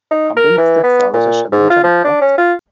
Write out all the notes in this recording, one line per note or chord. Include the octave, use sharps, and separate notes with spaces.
D#4
A#4
E3
B3
A#2
G#2
F4
F3
D4
C#4
F4